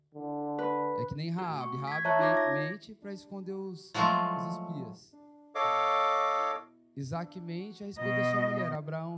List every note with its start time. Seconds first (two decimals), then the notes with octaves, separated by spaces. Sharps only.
0.14 D3
0.58 B4
1.38 F#4
1.61 C#6
1.87 G#6 B6
2.05 C#5 E5 A5 A#5 C#6 F#6
2.19 D#4 F4 C#5 D6 G#6
2.37 A#6
3.94 F3 F#3 G#3 A3 F4
5.55 A4 C#5 D#5 F5 D6
7.98 B2 D#5